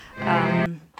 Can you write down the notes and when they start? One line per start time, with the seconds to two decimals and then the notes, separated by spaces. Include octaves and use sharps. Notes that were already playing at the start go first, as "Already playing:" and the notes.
0.15 C3 F3 G#3 C5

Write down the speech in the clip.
ähm,